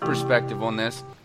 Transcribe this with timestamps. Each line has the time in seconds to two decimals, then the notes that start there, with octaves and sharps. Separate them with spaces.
0.02 C3 E3 A3 E4 G4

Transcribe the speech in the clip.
perspective on this.